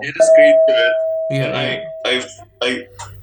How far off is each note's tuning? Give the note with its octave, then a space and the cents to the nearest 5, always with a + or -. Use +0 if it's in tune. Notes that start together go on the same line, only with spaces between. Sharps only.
E5 -40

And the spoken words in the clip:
it is great that Iya. and Iya. I I I